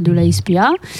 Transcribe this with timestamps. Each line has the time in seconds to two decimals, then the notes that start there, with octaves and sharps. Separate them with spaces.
0.05 D3
0.11 C#3
0.16 C3
0.21 G2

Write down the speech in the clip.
de la SPA.